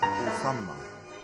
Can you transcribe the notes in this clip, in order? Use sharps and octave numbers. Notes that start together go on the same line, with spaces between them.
G2 A#5
A3